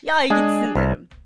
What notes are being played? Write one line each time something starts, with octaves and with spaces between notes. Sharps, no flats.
G#3 D4 G#4
C2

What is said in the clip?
Yay gitsin derim.